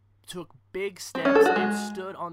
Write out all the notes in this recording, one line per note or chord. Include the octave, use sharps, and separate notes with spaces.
C4
C#4
A4
F#4
G#3